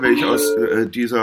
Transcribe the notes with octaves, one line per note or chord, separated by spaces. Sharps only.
D4
A4